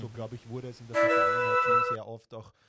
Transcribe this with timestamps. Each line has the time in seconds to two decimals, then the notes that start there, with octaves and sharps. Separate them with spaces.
0.94 E4 D5
1.09 B4 E6